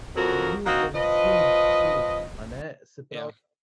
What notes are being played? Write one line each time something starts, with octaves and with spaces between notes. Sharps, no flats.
F2 F3 F#3 F#4 A#4
A#3 C4 D#4 F#4
F3 B4 D#5